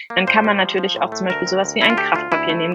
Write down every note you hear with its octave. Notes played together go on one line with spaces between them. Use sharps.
A#3
A#2 C5
G3
F3
F3
A2
A3
D2 A#4
C4
D2
D2 E4
F4
A3 G4
D2 F4
D2 E4
A3